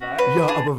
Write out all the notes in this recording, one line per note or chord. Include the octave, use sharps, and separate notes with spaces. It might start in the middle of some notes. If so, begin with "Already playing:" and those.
Already playing: C#4 F#4
B4
D4 G#4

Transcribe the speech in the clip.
weiß. Ja, aber